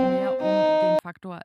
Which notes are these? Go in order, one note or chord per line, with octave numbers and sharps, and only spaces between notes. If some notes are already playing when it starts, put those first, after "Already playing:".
Already playing: C4
D#4